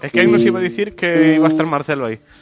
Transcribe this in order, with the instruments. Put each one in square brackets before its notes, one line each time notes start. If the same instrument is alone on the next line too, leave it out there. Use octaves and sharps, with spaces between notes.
[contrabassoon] A#2
D#3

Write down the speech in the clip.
E quen nos iba a dicir que iba a estar Marcelo aí?